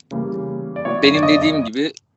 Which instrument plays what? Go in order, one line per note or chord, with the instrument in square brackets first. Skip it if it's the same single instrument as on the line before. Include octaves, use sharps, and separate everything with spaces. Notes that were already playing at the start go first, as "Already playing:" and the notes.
[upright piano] C#3 E3 G3 A#3
D5
F#3 B3 E4 C#5
C#5
D5
D#5
D#5